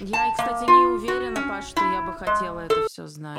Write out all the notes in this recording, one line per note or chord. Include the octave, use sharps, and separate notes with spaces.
A5
A#3
F4
F#4
C#4
E4
G#3
A4